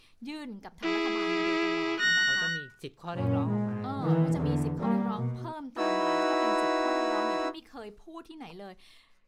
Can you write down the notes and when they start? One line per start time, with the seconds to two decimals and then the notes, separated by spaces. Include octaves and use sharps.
0.82 E4 G#4
2.00 F#6 A#6
3.13 F#2 A#2 C#4
3.44 G#2 G#3
4.00 D#3 E3
4.36 E2 D3
4.78 G3 A#3
5.15 B2
5.77 D#4 E4 F#4 B4 E6